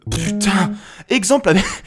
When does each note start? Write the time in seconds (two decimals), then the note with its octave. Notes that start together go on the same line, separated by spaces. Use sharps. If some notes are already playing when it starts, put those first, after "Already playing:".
0.07 A2
0.17 E3
0.27 G#3